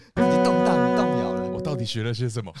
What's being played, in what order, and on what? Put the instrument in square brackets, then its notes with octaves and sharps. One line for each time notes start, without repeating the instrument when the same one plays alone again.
[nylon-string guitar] F#3 [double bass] B3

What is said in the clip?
自己动荡，你动摇了。我到底学了些什么？